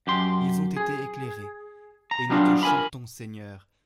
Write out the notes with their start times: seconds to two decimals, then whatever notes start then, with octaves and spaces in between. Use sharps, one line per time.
0.07 F#2 G4 C6
0.77 G#4
2.11 A#5
2.30 F#3 G3 B3 D4 F4
2.63 A#4 G#5 B5